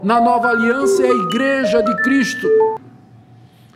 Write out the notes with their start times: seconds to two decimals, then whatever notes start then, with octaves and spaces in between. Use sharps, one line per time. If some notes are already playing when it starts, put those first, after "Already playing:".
0.15 F5
0.43 F6
0.82 G4
0.95 F#4
1.10 D#6
1.30 F#7
1.44 A#6
1.64 D#5
1.86 E6
1.98 A6
2.44 A4
2.60 A5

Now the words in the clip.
Na nova aliança é a igreja de Cristo